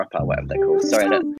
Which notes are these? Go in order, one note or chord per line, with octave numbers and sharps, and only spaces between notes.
C#2
G4
D4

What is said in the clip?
upper, whatever they're called. Sorry, so,